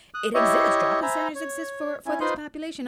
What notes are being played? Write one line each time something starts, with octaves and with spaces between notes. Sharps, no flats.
D#6 F#6
E4 G4 C#5 D#5 E5 C#6
C5 E5 G#5 A#5 B5
C#5
C#4 E4 G#5
D#4 F4 B4 C5 C6 D#6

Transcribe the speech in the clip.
it exists. Drop-in centers exist for for this population.